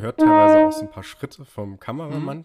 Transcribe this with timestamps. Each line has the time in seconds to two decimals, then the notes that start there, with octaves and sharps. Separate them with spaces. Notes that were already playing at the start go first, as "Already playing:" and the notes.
0.20 D#4